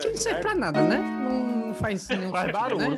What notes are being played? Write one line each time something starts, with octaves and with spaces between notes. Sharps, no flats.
G#1
A3 D#4 F#4 D#5